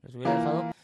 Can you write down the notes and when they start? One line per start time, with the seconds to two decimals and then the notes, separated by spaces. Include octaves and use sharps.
0.25 E3 A#3 F4 A#4